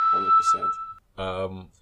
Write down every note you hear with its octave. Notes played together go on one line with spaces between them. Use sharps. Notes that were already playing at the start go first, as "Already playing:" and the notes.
Already playing: E6